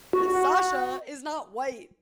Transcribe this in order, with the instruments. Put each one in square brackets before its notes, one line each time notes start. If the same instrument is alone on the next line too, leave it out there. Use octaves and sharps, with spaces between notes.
[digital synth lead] F#4
[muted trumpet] F#4